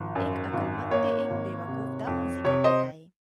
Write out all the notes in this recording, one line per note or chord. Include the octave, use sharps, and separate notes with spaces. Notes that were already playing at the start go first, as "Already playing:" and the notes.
Already playing: G#1 F3
F#2
G#1
A#3 C#5
G#1
C3
F2
C3 C#5
C5 D#5